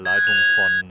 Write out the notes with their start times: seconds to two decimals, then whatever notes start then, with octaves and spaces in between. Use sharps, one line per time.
0.05 G#6
0.16 F#6
0.27 F7
0.38 G#6